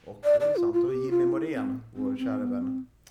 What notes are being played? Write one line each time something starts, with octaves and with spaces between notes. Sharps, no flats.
D5
D5
F4
F4
G4
F4
E4
C4
C4
C4
B3
C4